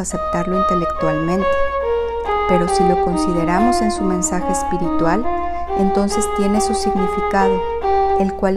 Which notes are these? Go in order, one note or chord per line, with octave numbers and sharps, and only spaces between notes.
D#5
D#5
C#5
C#5
A#4
G#4
G4
D#4
F4
D#4
C#4
D#4
F4
G4
G#4
G4
G#4
A#4
G4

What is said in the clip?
aceptarlo intelectualmente. Pero si lo consideramos en su mensaje espiritual, entonces tiene su significado, el cual